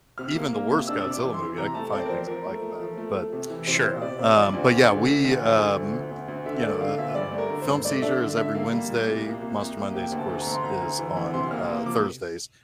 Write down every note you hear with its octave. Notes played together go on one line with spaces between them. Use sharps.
C3 F6
A#3
A#3
C3
D4 E6
C3
D6
E3
C6
E3
C3 A#5
A3 A5
C4 D5
A#4
F3 C5
F3 A#4
A3
A3
F3
A3
A3
C3
E3
C3 C5
C3 C5
C3 D5
C3 C5
F3 D5
D2
D2
D3
D2
D2
F3
D3
D2
D2
D2
D2
D3 E5
A3 D5
D3 F5
D2 E5
G2 D5
A3
A#4
D3
C5
G2
A3 D5
D4 E5
D3
D3 E5
A#3 F5
G3
A#2
C2
A#3
C2
C2
A#3
C3 G5
D2
A5
D2
A#5
D2
C6
D2 A#5
D2
E3
D2
C3 C6
A#3 F6
A#3
F3 D6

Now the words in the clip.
even the worst Godzilla movie, I can find things I like about it. But Sure. um, but yeah, we um, you know, uh, film seizure is every Wednesday. Monster Mondays, of course, is on uh, Thursdays.